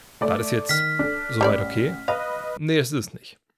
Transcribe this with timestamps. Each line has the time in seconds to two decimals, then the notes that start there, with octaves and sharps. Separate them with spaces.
0.21 A3 D5
0.69 D#3 F6 B6
0.99 D4 A4
1.41 A1 G3 C#5 D5
2.08 B4 D#5 F5